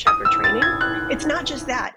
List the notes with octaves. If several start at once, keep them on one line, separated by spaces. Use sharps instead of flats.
D#6
E6
A6
G#6
F#6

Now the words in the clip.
check or training. It's not just that.